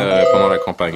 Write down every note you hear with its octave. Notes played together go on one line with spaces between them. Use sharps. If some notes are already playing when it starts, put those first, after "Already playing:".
B4 C5 E5 D#6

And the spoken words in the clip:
Euh, pendant la campagne.